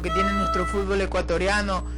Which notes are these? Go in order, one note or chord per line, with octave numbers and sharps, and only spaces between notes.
E5